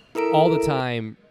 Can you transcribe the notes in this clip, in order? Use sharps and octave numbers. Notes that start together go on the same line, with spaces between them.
E4 A4 A#4 A#5 D7